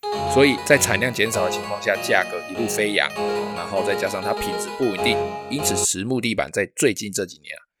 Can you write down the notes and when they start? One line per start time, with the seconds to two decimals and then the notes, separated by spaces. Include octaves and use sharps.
0.03 G#4
0.12 F2 C#3 G#3 F#4
0.27 G#4
0.43 F#4
0.58 B4
0.73 F#2 D#3 F#3 B4
1.26 C#5
1.34 G#2 F3 G#3 B4
1.56 B4
1.64 C#5
1.95 A#2 F#3 D#5
2.21 D#5
2.55 G#2 D#3 F#3
3.10 D#5
3.16 G#2 F3 G#3 C#5
3.28 A#4
3.35 B4
3.56 C#5
3.76 A#2 G#3 B4
3.92 A#4
4.07 B4
4.22 G#4
4.37 B2 G#3 A#4
4.52 A#4
4.68 B4
4.82 D#5
4.98 F#2 C#3 F3 G#3
5.59 F#2 F3 G#3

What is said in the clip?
所以在产量减少的情况下，价格一路飞扬哦，然后再加上它品质不稳定，因此实木地板在最近这几年啊，